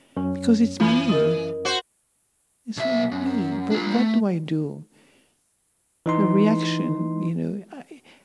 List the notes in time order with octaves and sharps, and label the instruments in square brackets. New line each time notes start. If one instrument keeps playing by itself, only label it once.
[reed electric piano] F#2 C#4 [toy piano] C#5
[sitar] E3 [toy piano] F4 B5
[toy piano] A#4 D#5 D#6
[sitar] F#4 C5
[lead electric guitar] B1 E5
F#2
D4 F4
A3
[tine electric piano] E3 D#4 C6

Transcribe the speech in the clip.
Because it's me. It's really me. But what do I do? The reaction, you know, I,